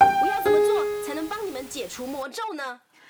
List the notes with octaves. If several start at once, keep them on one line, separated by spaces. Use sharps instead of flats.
G5
G#4